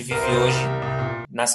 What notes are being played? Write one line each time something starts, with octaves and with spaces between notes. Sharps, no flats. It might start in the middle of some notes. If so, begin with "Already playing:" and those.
C2 A#4
C5
C2 A#4
C2
G3
C2
A#2